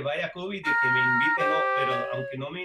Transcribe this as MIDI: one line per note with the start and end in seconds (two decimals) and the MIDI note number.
0.65 1.36 82
0.65 1.38 89
1.39 2.12 67
1.39 1.85 72
1.90 2.33 73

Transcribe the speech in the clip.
vaya COVID y que me invite, no, pero aunque no me